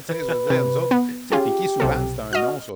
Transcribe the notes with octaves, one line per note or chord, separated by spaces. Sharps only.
B4
C3
B3
C#4 F4 G4 G#4
B1 C3 A4
F#4 D#5 F6